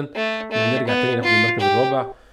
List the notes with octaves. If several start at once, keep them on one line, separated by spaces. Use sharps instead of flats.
A3
A3
B3
F4
G4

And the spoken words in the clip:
إن إحنا نرجع تاني ناخد المركز الرابع